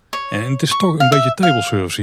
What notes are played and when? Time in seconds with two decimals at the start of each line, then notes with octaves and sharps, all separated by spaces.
0.13 C#5
0.71 C#6
1.00 F5
1.12 E5
1.43 F5